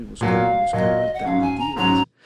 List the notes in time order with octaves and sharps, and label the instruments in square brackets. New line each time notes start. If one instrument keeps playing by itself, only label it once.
[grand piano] A#2 F#3 A#3 [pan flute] F5
[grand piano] A#2 F#3 A#3 [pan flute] D#5
[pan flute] F#5
[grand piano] G#2 F#3 C#4 [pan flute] F5
[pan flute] G#5
A#5
[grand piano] G#2 F#3 C#4 [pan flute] A#5